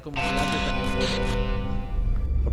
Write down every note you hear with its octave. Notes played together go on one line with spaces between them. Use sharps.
C3 G3 B4 F5 A5 E7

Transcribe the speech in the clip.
como gigantes también por, por